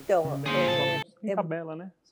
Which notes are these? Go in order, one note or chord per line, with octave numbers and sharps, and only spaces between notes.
C#3
D3 A#3 G#4 C5
A2 C#3 A4